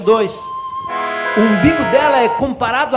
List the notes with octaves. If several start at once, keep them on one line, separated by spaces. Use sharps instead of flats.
C6
G#3 B3 E4 F4
B4 C5 E5 G#5
F5
A#4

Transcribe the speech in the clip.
2: O umbigo dela é comparado